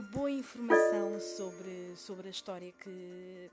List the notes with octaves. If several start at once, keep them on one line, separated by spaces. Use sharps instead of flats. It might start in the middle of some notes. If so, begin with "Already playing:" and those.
F4 A4 D5 D#5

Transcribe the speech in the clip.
boa informação sobre, sobre a história que,